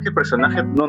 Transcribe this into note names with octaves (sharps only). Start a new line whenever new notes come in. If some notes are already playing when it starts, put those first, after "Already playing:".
Already playing: F#2 D#3 G#3
G#2 F#3 B3 E5
F#5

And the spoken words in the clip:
que el personaje no,